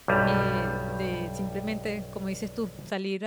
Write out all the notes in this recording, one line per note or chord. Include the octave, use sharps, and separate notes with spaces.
B1 G2 G3